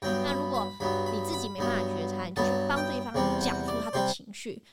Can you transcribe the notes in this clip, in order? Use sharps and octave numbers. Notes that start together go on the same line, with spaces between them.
G2 F#3 B3 G5
B5
B5
G2 F#3 B3 B5
B5
B5
G2 F#3 B3
G2 F#3 B3 A5
G5
E2 C3 G3 C4
F#5
D5
C3 G3 C4 C5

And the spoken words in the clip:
那如果你自己没办法觉察，你就去帮对方讲出他的情绪。